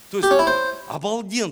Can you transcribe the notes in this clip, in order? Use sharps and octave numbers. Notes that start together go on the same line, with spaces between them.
G4
C#4
E4
C5